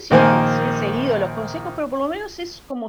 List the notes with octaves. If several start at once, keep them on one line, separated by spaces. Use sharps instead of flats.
A#1 D#3 A#3 C5 G#5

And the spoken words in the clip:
si, he seguido los consejos, pero por lo menos es como